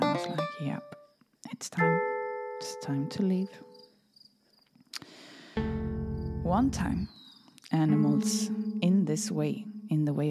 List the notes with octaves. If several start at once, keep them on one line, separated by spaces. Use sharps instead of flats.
D4
F3
D5
G#4 B4 A5 E6 A6 C7
F1 C#2 A3
G#3 A3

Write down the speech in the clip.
I was like, yep, it's time. It's time to leave. One time, animals in this way, in the way